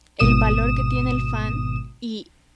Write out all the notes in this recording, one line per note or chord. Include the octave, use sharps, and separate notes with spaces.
G#1 B2 D#6 E7